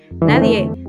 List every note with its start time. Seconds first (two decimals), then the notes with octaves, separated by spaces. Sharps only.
0.22 E3
0.28 D3
0.35 E3
0.42 A3